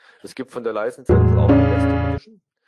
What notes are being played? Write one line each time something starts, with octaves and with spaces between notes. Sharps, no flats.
E2 A2 F#3 G#3
C#3 C#4 D4